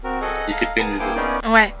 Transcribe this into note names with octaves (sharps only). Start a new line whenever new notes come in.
C4 F#4 A#4
G#4 A4 D#5 F#5
F5 A#5
G#4 A#4 B4 F#5 A5 D#6
A#3 E4 G#4 C5 G5 D6
B3 C#4 D#4 A#4 D5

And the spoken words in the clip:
La discipline du juriste. Ouais.